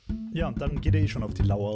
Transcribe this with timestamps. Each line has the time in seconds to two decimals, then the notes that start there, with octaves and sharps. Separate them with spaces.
0.09 A3
0.40 G3
0.57 F#3
0.66 D#3
0.76 G2
0.87 G2
1.02 A2
1.19 G2
1.29 F#2
1.40 G2
1.49 A2